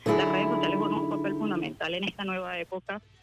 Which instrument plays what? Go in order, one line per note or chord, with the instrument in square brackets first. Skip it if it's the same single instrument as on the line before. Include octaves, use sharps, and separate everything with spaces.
[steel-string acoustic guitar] D3 F#3 D#4 E4 G#4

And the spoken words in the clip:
Las redes sociales juegan un papel fundamental en esta nueva época